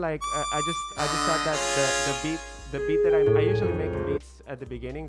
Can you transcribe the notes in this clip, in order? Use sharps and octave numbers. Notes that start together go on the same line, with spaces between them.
D6
D3 D#5
C#4 F4 G#4
G#4
G5
A2
G#5
F2
C#2